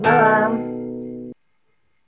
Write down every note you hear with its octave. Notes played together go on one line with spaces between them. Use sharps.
B2 D#3 A4 A#4